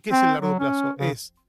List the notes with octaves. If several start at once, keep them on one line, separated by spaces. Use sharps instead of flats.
C4
F#3
C#4
C#3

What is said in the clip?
qué es el largo plazo? Es